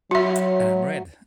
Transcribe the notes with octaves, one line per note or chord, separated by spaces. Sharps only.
F#3 F#4 E5